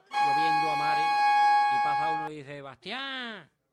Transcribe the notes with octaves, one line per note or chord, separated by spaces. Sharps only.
G#5 C#6